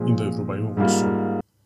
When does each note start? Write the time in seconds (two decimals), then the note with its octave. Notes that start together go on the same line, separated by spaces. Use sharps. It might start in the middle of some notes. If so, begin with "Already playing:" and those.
Already playing: A#2 F3 G#3
0.77 G#2 G3 A#3 F4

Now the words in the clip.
Ινδοευρωπαϊκών γλωσσών,